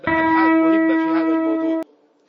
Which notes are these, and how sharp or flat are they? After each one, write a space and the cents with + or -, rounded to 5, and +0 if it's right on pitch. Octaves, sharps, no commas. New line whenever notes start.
E4 -30